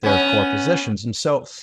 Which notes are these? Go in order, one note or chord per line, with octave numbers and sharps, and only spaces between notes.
B3 C#4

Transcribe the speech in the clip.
they're core positions and so